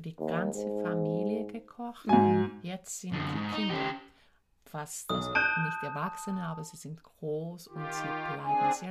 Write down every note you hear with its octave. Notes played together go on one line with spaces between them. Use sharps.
D#2
G#2
G#2 F#4 G#5
F#2 D3
G#2
D#4
C#4 G4
B1 D#6
A5 F#6 G6 D7
D#3 F4 G4
C4 D4 G#4 G#5